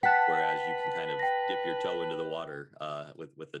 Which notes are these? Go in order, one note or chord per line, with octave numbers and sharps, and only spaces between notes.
B4 F#5 G5 A5 F#6 B6
G5 A#6